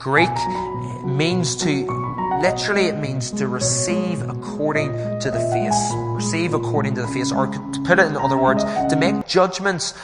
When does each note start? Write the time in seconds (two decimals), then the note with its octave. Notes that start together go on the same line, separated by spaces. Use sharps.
0.17 B2 G#5
0.36 A#5
0.46 F#3
0.55 B5
0.74 B2
1.04 F#3
1.31 B2
1.61 F#3
1.89 B2 C#6
2.04 B5
2.18 F#3 A#5
2.31 F#5
2.46 B2 D#5
2.75 G#3
3.04 B2
3.32 G#3
3.61 B2 C#5
3.89 G#3
4.17 B2
4.46 G#3
4.75 A#2 D#5
5.04 G#3
5.25 D#5
5.33 A#2 E5
5.52 F#5
5.61 G#3
5.70 G#5
5.90 A#2 B5
6.18 G#3
6.47 A#2
6.76 G#3
7.04 C#3 B5
7.33 G#3
7.61 C#3
7.89 G#3
8.19 C#3 A#5
8.37 E5
8.47 G#3
8.57 D#5
8.76 C#3 F#5
9.04 G#3